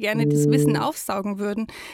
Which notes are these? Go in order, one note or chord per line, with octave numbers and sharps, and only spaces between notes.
D3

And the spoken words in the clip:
gerne das Wissen aufsaugen würden.